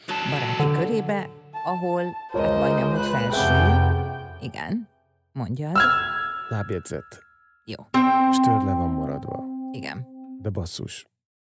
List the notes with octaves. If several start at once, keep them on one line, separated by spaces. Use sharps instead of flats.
F#3 A4
D3
A5
C#2 F4 A#4 C5 C#5 D#5
B4 F#6
F2 C3 B3 C#4 G#4 E5 G5
E6 F6 G#6
C4 G5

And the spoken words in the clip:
baráti körébe, ahol hát majdnem, hogy felsül. Igen, mondjad. Lábjegyzet. Jó. Stör le van maradva. Igen. De basszus,